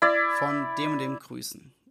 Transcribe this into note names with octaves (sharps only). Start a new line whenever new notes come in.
E4 D5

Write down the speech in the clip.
von dem und dem grüßen.